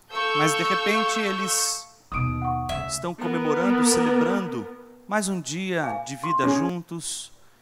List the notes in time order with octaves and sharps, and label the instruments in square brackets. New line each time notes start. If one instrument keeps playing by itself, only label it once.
[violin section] A4 F5 C#6 E6 G6
[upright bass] D#2 B2 [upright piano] D#6 D7
[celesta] F#5 C#6
[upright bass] D2 C#3 [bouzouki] E5
[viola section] B3 A#4
[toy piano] F5 G#5
C6
[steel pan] C#4 G#4